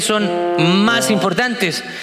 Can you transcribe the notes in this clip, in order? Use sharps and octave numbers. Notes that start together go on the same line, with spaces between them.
F3
C3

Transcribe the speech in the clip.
son más importantes,